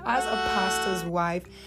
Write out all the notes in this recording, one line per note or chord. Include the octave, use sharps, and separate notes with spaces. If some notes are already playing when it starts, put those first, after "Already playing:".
A3 F#4 F#5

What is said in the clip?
As a pastor's wife,